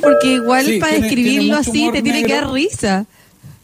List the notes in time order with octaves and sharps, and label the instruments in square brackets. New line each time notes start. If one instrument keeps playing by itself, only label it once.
[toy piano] A#4 D5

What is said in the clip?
Porque igual Sí, para tiene- tiene escribirlo mucho así te tiene que dar risa.